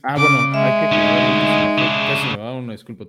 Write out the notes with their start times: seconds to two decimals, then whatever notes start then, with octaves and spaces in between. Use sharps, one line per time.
0.17 C#3 D6
0.54 G#3 E5
0.92 D2 C#4 D#4
1.78 C#3 D4